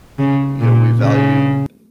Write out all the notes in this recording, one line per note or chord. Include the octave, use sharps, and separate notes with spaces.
C#3
A#2
C#3